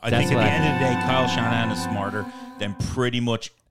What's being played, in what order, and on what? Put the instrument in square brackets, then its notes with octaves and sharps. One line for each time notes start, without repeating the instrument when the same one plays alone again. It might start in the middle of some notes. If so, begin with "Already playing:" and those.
[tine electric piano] G2 F3 [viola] B3 C4 [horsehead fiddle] F#5 A5